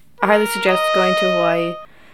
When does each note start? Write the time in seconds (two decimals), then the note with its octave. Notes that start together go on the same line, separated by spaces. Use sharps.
0.21 A#4
0.68 D#5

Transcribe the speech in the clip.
I highly suggest going to Hawaii,